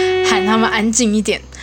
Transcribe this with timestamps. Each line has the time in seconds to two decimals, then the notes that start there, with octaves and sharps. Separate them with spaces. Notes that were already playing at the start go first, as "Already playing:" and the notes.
Already playing: F#4